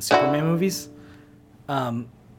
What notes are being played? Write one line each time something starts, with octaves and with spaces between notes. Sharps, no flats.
D3 E4 F#4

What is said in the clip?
Superman movies. Um,